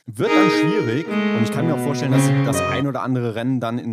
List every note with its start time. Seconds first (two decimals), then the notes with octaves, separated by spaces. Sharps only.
0.26 D#4 G#4 A#4
0.67 A#4
1.08 G#3 A3
1.56 B2
2.11 C#3 C4
2.50 F#2 C#3 D#5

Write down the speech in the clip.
Wird dann schwierig. Und ich kann mir auch vorstellen, dass sie das ein oder andere Rennen dann in